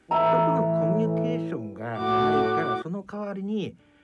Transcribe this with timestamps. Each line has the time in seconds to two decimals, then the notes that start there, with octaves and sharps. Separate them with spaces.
0.11 A2 E3 E4 A#5
1.97 A2 F#4 D6